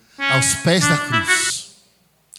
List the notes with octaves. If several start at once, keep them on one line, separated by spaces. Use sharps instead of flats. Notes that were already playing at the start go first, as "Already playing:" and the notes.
C#4
D4
E4
F#4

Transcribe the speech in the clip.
aos pés da cruz.